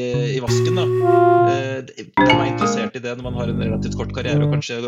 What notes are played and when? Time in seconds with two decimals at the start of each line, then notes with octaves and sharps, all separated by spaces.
0.14 C#3
0.48 A#2 F#4
1.02 F4
2.17 C2 D4 C5
2.30 A#2 A5 C#7
2.61 G#3 A#3 D#6
3.23 G1
4.25 D3